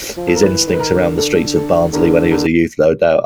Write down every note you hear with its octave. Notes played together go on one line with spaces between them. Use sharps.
F3
A4
A#4
E3 B4
D#3
B4
A#4
D3
D3 A4
A4
D3 A#4
D3 A#4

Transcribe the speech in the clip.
his instincts around the streets of Barnsley when he was a youth, no doubt.